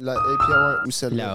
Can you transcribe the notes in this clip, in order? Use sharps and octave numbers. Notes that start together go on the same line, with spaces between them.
D#6
E6
F6